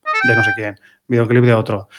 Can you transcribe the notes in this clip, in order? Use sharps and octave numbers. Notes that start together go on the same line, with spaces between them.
D#5
A4
G5